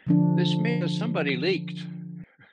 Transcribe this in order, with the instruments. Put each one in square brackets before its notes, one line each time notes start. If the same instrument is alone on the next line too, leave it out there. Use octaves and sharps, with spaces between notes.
[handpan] D3 F3 D4